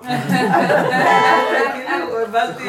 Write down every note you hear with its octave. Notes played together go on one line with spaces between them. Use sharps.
A4 B5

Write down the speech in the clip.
אז כאילו, הבנתי.